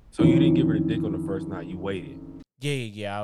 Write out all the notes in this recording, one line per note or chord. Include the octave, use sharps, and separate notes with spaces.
F2 D#3 E3 C#4